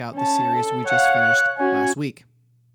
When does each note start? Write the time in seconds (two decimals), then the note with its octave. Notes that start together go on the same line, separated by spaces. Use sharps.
0.15 C#4 A5
0.56 A4
0.87 C#5 F5 F#5
1.16 F#6
1.58 C#4 F#4 G#5